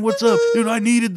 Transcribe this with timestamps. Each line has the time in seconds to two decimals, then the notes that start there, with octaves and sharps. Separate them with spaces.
0.09 C#5
0.25 A#4